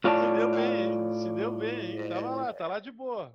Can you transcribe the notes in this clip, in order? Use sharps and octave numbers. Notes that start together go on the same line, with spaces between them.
A2 F4 C#5 D5 A5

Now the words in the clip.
Se pelo deu Estado, bem, hein? Se deu bem, hein? É, Tava lá, tá lá de boa.